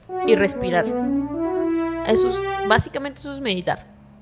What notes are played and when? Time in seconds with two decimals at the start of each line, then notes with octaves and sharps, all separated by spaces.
0.09 F#4
0.24 D4
0.40 C#4
0.55 B3
0.72 A3
0.86 B3
1.02 C#4
1.18 D4
1.33 E4
1.45 F#4
1.56 E4
2.11 F#4
2.26 G4